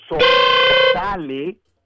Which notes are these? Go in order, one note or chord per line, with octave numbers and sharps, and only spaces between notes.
B4 C5